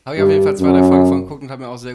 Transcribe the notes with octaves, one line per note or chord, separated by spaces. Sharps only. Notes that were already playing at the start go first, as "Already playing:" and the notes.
G2
F#2